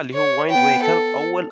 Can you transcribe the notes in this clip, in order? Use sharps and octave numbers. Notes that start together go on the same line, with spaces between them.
C#5
B3 G5
A4